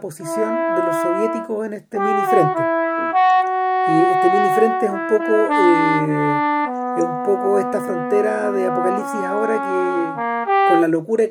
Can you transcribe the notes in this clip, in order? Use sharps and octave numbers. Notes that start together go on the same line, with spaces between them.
E4
G4
F#4
E4
F#4
F#4
E4
E4
D4
D4
B3
B3
C#4
A#3
G4